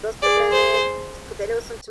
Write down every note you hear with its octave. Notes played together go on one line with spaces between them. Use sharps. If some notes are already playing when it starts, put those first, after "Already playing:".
G#4 D5
C5